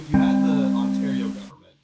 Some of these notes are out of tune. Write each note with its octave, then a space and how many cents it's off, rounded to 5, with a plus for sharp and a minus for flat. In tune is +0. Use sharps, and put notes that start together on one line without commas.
G3 +35 C4 +0